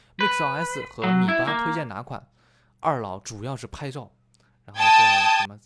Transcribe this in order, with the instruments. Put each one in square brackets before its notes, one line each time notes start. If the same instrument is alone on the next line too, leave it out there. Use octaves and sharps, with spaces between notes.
[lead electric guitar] B4
F#3
E4
A#3
[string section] G5 A5 D#6 G#6